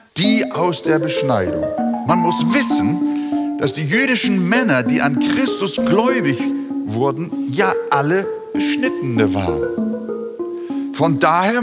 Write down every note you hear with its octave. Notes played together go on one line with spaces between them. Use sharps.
C4 D#5
A4
C#5
E4 B4
C5
A4 C5
C#5
D#4 D5
D#5
A#3 F#5
G#5
A#3 A5
B5
A#3
C6
D4 F#5
D4
D4 F5
G4
A4
B3
A4 C#5
B3
D4
G#4
A#3 C5
F4 B4
C#4
C#4
E4
C#4
A4 A#4
A4 B4
A4
D4
F4
C#4
F4 A#4
B4
A3
B4
G#4 A#4
F4
C#4
C#4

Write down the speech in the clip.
die aus der Beschneidung. Man muss wissen, dass die jüdischen Männer, die an Christus gläubig wurden, ja alle Beschnittene waren. Von daher